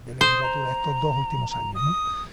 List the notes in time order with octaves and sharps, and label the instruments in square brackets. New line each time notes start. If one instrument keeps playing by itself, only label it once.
[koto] C5 [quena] D#6
[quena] A#5
A#5
D#6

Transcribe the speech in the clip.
legislatura, estos dos últimos años. ¿no?